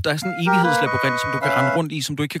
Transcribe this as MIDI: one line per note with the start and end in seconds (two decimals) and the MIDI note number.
0.22 0.40 77
0.46 0.62 67
0.46 0.62 70
0.63 0.84 58
0.63 0.84 71
0.86 1.38 71
0.86 1.38 75
0.86 1.38 85
1.42 1.76 61
1.42 1.76 71
1.42 1.76 76
1.42 1.76 77